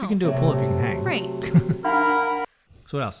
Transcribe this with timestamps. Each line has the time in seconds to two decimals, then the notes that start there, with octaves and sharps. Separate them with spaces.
0.24 C3 F#3 A3
1.84 D4 A#4 F5 F#5 B5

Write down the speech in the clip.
If you can do a pull up, you can hang. right. So what else?